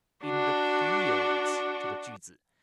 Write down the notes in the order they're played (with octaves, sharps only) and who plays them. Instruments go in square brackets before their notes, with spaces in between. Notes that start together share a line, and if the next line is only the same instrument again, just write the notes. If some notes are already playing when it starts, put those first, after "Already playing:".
[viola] D4 F#4